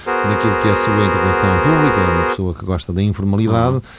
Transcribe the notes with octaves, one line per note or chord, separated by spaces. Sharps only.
B3 F#4 G#4 A#4 C5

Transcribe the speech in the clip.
daquilo que é a sua intervenção pública. É uma pessoa que gosta da informalidade, uhum.